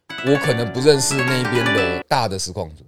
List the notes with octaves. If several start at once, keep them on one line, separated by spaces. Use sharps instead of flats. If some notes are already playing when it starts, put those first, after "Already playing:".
E4 F#5
E5
C#4 D5
C#5
F#3 D5
A#2
D3
D4
A#3 E5
C#5
D3 A#4
D3 G4
B4
C#4
D5
F#3 E5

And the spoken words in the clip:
我可能不认识那边的大的实况组。